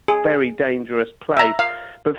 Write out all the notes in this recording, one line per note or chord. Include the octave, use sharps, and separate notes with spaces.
G#4
E5 A#5
F5